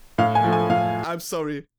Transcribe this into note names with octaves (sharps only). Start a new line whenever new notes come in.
A2 F5
G#5
F3 A3
G#5
A2 F5